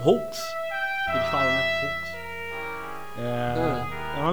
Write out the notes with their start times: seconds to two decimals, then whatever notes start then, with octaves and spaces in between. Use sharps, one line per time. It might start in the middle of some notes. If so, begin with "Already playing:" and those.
Already playing: E5
0.36 E5
0.71 G5
1.06 G#3 D#4 G4 E5
2.13 A#4
2.49 G3 C#4 E4 G4
2.83 G#4
3.55 G#4
3.90 G#3 B3 E4 G4 A#4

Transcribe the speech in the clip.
hoax, que eles falam, né? Hoax. É, é uma